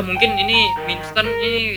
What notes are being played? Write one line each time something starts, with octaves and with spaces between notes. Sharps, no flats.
G5
A#5
D#3
A#4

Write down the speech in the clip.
mungkin ini mie instan ini